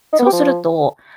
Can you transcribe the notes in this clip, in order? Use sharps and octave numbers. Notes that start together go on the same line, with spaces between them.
D#4
B3
G4
F3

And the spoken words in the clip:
そうすると、